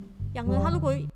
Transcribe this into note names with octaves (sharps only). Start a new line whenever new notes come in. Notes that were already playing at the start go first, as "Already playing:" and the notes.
Already playing: G3
G1
F2 G3
D3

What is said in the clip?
养了它，如果